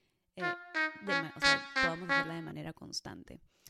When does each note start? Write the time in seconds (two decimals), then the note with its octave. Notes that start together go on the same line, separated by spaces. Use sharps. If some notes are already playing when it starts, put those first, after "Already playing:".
0.41 F4
0.75 D#4
1.09 C#4
1.43 C#4
1.76 C4
2.09 C#4